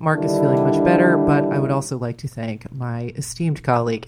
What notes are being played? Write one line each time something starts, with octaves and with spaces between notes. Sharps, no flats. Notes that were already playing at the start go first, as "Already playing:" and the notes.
D3 D#3 G3 D4 E4